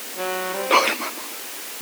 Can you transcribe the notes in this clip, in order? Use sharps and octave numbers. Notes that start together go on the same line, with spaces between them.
F#3
G3 C4